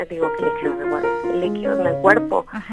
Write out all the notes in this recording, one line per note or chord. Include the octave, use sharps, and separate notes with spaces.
A#4
A#4
F4
F4
A#4
F4
G#3
C#4
C#3
D#4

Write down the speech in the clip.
Digo que líquido, líquido en el cuerpo.